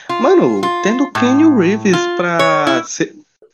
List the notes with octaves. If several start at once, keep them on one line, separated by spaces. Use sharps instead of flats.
F4
F4
A2
F4
C#5
E4